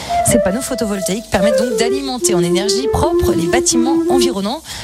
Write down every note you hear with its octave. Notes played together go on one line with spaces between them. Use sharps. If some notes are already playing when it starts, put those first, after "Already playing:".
F5
E5
D5
E5
D5
C5
B4
A4
G4
F4
G4
A4
F4
F4
E4
F4
E4
E4
F4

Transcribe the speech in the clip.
Ces panneaux photovoltaïques permettent donc d'alimenter en énergie propre les bâtiments environnants.